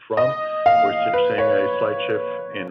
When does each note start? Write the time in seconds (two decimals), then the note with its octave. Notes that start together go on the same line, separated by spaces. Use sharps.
0.17 D#5
0.66 F5
1.13 B4
1.38 C#5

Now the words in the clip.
from. We're seeing a slight shift in